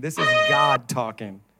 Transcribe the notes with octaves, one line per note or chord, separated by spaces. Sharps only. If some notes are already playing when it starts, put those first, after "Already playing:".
D#5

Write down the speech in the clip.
This is God talking.